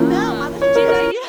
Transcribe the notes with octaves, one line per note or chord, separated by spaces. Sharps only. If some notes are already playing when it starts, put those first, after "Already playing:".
Already playing: E3 A#3 C#4 F4
C#5
A#4
A#4